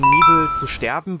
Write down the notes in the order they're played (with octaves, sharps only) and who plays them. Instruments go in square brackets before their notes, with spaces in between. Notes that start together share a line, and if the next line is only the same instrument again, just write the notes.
[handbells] B5
D7
E6